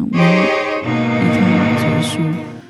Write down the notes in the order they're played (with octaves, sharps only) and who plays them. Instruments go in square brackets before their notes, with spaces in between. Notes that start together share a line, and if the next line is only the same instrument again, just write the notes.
[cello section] D#4 G4 G#4 C5 C#5 D#5
G#2 B2 D#3 A#3 D#4